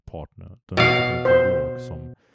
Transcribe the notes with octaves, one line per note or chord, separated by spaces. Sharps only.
B2 F5
C5